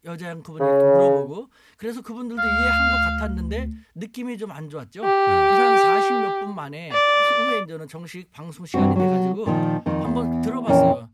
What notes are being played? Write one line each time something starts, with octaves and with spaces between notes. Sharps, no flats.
C#3
D2 F5
G4
D5
G2 C3 C4 F#4
F#3 F#4
A#2 D#3 F3
F2 D#3
E2
F2 A#2 E3 C#4 A#4 G5